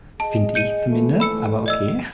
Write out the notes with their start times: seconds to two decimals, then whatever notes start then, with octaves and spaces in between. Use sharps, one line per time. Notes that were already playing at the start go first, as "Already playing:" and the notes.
0.20 G#4 D#5 A5
0.55 G6 C#7 D#7
0.88 E3 F3 A3
1.20 B5 E6 C#7
1.66 D5 D#5 E6